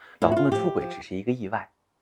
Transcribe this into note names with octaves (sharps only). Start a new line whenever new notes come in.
A2 F3 E4
F#4
F4
A2 F3 G4
F3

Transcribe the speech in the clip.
老公的出轨只是一个意外？